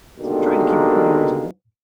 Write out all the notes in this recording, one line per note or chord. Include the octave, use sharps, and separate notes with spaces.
B2 D3 D#3 G3 G#3 A#3